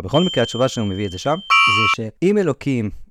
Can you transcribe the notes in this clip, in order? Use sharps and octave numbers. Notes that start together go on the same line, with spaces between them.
G7
C#6 D#6 E6 D7 F7 F#7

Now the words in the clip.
בכל מקרה, התשובה שהוא מביא את זה שם, זה שאם אלוקים